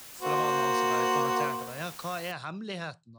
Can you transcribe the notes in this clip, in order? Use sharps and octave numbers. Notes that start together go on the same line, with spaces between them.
A#3 F#4 C5